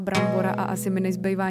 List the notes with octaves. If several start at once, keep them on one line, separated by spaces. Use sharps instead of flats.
B2 G#3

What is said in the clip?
brambora a asi mi nezbývá